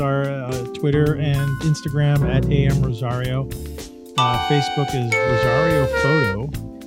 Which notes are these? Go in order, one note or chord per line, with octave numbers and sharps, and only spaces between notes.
G4
C#3
C6 F#6
B1 B2 D#3 E3 F#3
F#5 G5 A5 B5 D6
A4 C5 C#7
A#4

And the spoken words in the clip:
are uh, Twitter and Instagram at AM Rosario. Uh, Facebook is Rosario Photo.